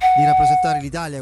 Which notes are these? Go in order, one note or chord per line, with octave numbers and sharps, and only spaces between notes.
F#5